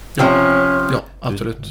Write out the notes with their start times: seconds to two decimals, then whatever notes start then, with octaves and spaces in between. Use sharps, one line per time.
0.19 C3 F3 C#4